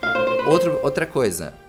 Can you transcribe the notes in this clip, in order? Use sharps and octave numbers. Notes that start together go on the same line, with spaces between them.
F5
C5
C5
B4
C5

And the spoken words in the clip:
Outro, outra coisa,